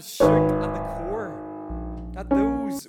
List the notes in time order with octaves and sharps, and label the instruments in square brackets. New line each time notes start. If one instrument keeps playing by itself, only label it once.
[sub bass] D1 [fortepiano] G#1 B4 C#5
[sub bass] A#1
[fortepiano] C#4